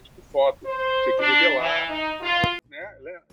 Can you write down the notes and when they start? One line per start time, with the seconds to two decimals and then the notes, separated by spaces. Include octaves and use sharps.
0.65 C5
1.18 D4
1.58 E3
1.89 D#4
2.22 F4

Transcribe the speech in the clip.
tipo foto, tinha que revelar. Então, né,